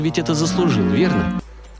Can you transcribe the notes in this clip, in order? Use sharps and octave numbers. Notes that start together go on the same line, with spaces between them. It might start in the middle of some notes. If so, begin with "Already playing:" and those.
Already playing: A#2
A2 F#3 A#3 D4
C#3
F3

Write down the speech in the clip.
ведь это заслужил, верно?